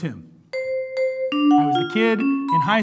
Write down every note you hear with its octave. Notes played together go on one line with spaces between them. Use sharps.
C5
C5
D4
F#5
F4
C#4
B5